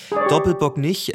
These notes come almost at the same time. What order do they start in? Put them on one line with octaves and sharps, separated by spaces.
G#4 D5 C#5 G4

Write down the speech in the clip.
Doppelbock nicht.